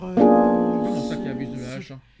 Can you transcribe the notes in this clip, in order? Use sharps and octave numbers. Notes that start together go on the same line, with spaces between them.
A#3 B3 C#4 D4 F4 G#4